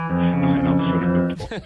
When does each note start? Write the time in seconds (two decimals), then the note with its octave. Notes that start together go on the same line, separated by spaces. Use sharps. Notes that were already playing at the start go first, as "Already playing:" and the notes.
Already playing: E3
0.10 F2
0.33 C#3
0.57 F2
0.79 E3
1.02 F2